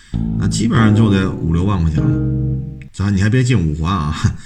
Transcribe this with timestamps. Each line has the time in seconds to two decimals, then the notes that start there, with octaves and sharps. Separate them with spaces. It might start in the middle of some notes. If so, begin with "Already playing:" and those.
0.14 A1
0.74 C#2 G#2 B2
1.96 C2 D#3 G#3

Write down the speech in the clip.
那基本上就得五六万块钱了。咱你还别进五环啊，